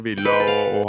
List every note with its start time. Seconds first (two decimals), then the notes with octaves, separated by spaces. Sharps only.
0.18 G5
0.25 B4
0.32 G5
0.40 A4
0.47 F5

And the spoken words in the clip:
Villa og